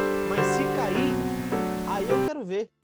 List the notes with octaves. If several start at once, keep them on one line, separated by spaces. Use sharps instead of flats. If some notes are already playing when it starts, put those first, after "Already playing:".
Already playing: G3 D4 A4 C5
D3 G3 D4 F#4 C5
B2 F#3 C4
F#3 A3 D4 A4
C3 G3 C4 G4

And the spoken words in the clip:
Mas se cair, aí eu quero ver.